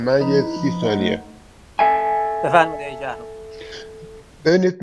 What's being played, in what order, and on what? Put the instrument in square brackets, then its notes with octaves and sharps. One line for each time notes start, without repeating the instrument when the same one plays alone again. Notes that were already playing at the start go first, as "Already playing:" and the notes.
[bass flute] F3 [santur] D#4 B4
[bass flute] E4
F3
[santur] D#4 C5 F#5
[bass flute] A3
[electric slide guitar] A4 E5 G#5